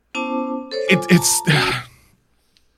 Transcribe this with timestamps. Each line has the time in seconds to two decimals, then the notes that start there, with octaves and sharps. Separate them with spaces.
0.15 B3 C#4 E4 C5 A5 D6
0.71 A4 C5 C#5
0.88 F4 G#5 D6
1.17 A5 A#5
1.49 C#4 F#4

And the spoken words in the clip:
it, it's.